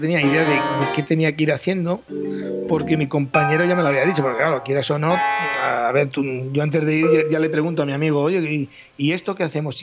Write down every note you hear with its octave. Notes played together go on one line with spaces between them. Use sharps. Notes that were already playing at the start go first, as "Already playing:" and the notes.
F2 D#3 F3 G#4
C#3 D4 D#4
A#3 F4 G4
D3 G3 D4 F#4 G4 A4
G3 C4
F#4 A#4 B4 D5 D#5
E2 B3
F#3 F5
C#3 G5 D#6 G6 D#7
C#3 A3 G#5
A#4 B4